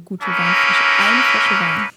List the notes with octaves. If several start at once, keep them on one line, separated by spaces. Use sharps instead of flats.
A#3 C#4 D#4 A4 B4